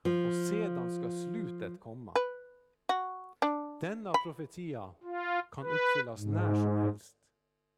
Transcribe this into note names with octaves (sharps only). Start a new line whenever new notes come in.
F3 F4
B4
F#4
D4
B5
F4
B4
G#2